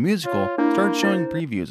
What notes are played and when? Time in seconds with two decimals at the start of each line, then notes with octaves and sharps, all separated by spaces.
0.25 F4 C#5
0.58 A#3 D4 E4
1.03 E4 C5